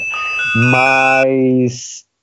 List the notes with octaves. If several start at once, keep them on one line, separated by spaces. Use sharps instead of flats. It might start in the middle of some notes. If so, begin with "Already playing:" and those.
Already playing: E7
D#6
F#6
D#6 D#7
D7
F#6 D#7
E7